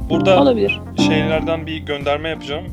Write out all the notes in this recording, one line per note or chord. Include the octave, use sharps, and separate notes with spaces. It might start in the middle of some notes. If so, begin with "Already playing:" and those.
C3 G3 D4 F4
C3 G3 D4 F4